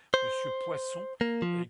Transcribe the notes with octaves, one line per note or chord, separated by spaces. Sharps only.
C5
A#3
F3